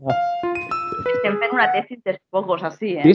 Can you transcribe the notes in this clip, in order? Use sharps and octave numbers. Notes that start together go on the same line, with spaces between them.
F5
F4
D#7
E6
B4
G#4
F#5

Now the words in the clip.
Estem fent una tesis dels pocos, así, Sí, ¿eh?